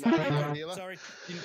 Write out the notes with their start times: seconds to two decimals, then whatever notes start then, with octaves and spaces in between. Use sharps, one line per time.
0.05 A#3
0.12 E4
0.18 D#3
0.24 C#4
0.30 D3